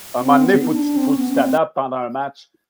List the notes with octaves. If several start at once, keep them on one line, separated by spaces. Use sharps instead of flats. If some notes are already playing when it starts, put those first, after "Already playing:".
C4
B3
D#4
D4
D4
C4
C#4
B3
C#4
C4